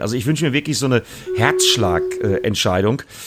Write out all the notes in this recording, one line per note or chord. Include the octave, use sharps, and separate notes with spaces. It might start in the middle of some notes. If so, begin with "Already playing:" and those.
F#4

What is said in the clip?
Also ich wünsche mir wirklich so eine Herzschlag-Entscheidung, äh,